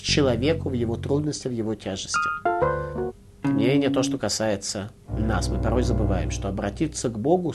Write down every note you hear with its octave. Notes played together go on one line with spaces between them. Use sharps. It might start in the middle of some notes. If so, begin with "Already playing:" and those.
F#1
D#6 F6
F4 A4 F5
D2 B4 C5 D5
A#3 F#4
C#3
B1 G2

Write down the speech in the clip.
человеку в его трудностях, в его тяжестях. Тем не менее, то, что касается нас, мы порой забываем, что обратиться к Богу